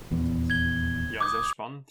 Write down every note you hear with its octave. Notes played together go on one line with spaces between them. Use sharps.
D#1 E2
G#6 G7
D6 D#6 G6